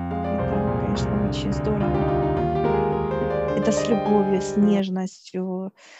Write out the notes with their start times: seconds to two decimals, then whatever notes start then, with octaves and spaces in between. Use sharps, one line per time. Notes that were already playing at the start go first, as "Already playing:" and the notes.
Already playing: F2
0.11 G#3 F5
0.24 D5
0.38 C2 C5
0.52 G#4
0.67 A#2
0.95 C2
1.23 D3
1.52 D2
1.80 D2 F4
1.94 G4
2.01 D#4
2.08 G3 F4
2.23 D#4
2.36 D#2 F4
2.55 G4
2.64 G#3 A#4
2.74 G#4
2.92 G#3 A#4
3.11 C5
3.21 G#3
3.30 D5
3.48 D3 C5
3.62 D5
3.77 G3 D#5
3.92 G5
4.05 G3 G#5
4.33 G3
4.62 F3